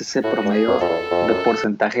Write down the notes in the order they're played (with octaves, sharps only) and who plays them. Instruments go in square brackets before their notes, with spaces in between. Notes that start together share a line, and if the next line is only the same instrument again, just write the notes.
[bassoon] A2 [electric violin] F#4
[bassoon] G2
[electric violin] G#4
[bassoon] F#2
[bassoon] F2 [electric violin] A4
[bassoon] E2
F2
F#2